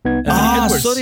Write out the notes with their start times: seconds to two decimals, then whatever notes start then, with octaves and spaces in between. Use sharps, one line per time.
0.05 C2 B3 D#4 G#6
0.26 C#2 A3 C4 F#5 G5 G6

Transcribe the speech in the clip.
Anthony ah, Edwards. sorry.